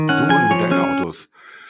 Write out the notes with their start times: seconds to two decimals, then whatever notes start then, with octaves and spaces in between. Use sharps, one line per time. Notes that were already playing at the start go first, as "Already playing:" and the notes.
Already playing: D#3
0.09 C#4 F#5
0.29 F3 G#5
0.50 F3 C#5
0.71 C#4